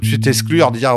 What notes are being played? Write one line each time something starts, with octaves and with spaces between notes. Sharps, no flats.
A2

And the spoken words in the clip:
de suite exclure, dire